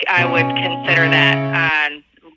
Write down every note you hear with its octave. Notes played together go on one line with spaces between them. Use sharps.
B2 C#4
C#3 E4